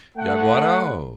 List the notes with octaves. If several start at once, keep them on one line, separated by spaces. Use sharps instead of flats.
A3 F#5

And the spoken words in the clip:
E agora